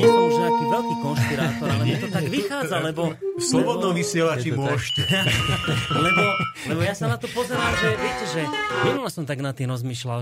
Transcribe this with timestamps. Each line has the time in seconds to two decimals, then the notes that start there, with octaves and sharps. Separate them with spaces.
0.03 A#3 A#4
3.21 G4
3.34 F4
3.48 C4
3.60 C5
3.74 A#3
3.96 G#4
4.90 F#7
5.09 F7
5.40 D#6
5.64 F6
5.91 E6
6.06 D7
6.24 C#7
7.52 E2 G#2 E3
7.71 F4 C#5 D#5
7.94 B2 B3
8.40 D4
8.53 G#4
8.69 A#2 G3